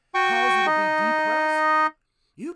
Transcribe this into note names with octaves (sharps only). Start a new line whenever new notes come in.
F#4 G5 C#6
D#4 D#5